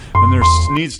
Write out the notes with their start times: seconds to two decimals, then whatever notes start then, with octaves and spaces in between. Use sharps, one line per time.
0.15 F#2 C6
0.41 E2 C6